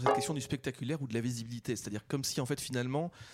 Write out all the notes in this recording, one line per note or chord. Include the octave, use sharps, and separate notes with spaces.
G#4 C#5 G5